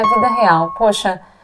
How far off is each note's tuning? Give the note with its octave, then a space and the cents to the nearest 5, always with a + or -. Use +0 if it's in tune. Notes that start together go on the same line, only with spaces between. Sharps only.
C#6 -25